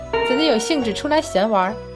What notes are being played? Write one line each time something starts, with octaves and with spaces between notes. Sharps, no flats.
A#4